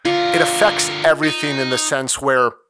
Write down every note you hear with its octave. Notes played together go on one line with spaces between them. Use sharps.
D3 F4 A#4
D#4